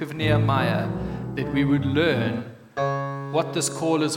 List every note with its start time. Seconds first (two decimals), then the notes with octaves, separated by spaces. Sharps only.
0.20 A1 A2 D3 G3
0.53 A2 D#3 E3 F#3
0.92 C2 B2
1.39 D3
1.77 G2
2.10 A#2 G3 A3 B3
2.77 C#3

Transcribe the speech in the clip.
of Nehemiah, that we would learn what this call is